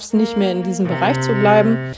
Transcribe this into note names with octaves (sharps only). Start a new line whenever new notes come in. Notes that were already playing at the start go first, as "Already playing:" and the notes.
A#3
C3